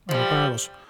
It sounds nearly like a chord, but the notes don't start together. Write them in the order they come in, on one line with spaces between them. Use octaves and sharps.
F3 G#3 G3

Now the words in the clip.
päevas